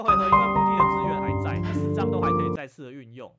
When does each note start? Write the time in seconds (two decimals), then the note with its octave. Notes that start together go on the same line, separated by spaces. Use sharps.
0.08 G3 D#6
0.32 G3 C6
0.56 G3 A#5
0.80 G3 C6
1.04 G3
1.28 G2
1.52 F3
1.75 D3
1.99 A#3
2.23 F3 D6